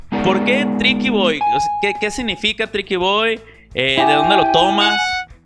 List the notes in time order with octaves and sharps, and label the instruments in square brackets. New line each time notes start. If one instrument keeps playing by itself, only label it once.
[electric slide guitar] G#3 B3 D#4 G#4 A#4 D5
G#5
[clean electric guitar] E4 G4 [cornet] G5 [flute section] G#5
[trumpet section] F#5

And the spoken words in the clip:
¿Por qué Tricky Boy? ¿Qué, significa Tricky Boy? Eh, ¿De dónde lo tomas?